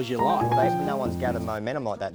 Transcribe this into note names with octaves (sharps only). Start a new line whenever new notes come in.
G#3 A#5
G5
A#2 G#5
G#5
F3 G5
G#3
F2
F2